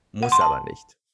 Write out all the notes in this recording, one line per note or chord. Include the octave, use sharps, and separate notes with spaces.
F#5
C6
A5